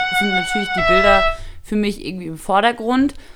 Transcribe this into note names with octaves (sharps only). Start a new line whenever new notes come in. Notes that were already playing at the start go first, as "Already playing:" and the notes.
Already playing: F#5
E5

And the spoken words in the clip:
sind natürlich die Bilder für mich irgendwie im Vordergrund.